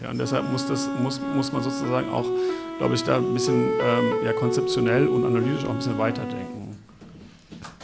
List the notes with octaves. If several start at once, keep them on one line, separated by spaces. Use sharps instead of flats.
C#4
C#4
C#4
E4
F#4
E4
E4
F#4
A4
B4
A4
F#4
C#4
B3